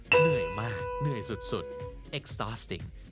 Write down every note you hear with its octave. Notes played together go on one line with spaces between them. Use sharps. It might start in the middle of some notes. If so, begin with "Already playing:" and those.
B4 E7